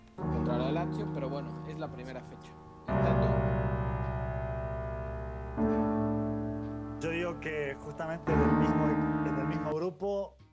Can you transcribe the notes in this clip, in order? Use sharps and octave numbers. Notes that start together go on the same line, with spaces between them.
D#2 D#3 F#3
C2 A#2 F#3
A2 A3 D4
D#2 D3 A3 D#4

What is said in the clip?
contra la Lazio, pero bueno, es la primera fecha. Eh, Tato. Yo digo que justamente del mismo, del mismo grupo